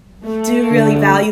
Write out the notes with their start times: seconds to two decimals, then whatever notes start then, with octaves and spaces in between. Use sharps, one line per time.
0.25 A3
0.71 D3